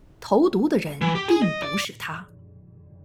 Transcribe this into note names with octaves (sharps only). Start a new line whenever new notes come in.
E3
G4
G#4
D#5
D5